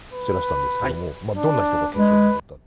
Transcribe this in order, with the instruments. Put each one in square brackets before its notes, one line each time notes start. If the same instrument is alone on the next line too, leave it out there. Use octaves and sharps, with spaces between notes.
[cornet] B4
D4
[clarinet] G#3 [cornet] B4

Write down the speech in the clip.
してらしたんですけども、まあ、どんな人が決勝に残った？